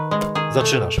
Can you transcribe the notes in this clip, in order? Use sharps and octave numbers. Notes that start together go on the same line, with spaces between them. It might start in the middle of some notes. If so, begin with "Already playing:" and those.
Already playing: D#3 B4
G#3
D#3 G#4
A3